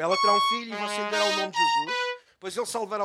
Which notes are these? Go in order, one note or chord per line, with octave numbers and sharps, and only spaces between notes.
C#6
G#3
D#4
A#5
B4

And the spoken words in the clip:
Ela terá um filho e você lhe dará o nome de Jesus, pois ele salvará